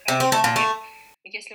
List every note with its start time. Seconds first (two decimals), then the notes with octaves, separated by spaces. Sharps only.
0.08 C3
0.20 C4
0.32 A3
0.44 A#2
0.56 A3